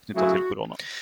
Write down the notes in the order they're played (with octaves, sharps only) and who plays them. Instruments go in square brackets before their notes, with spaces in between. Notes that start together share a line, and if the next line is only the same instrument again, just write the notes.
[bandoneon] C#3 F#3 A3 E4 G#4 [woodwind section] F#4